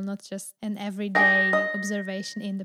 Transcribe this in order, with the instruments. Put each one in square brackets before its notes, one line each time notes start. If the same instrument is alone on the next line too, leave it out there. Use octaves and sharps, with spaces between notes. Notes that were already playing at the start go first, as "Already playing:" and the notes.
[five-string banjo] G4 G#4 G5 [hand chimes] A#6
[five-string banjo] D#5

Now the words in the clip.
not just an everyday observation in the